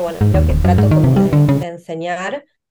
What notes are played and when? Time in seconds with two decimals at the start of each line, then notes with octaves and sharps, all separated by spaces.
0.21 G#2
0.34 D#2
0.49 D1
0.64 F#2
0.78 G#2
0.91 D#3
1.04 C3
1.16 G3
1.33 D3
1.49 C#3